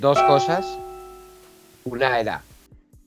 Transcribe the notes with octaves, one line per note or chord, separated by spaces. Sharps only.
F#4 E5 G5